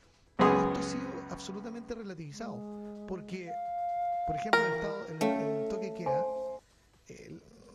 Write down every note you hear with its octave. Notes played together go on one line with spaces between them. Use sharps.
C#2 F#2 B3 G#4 C6 D#6
G#3
F5
E3 A#4
A3 C#4 C#5 F5
C5 G#5